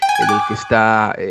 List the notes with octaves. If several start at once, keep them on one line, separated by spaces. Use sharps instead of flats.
G5
G#5
G#6
F#6
D6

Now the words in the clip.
en el que está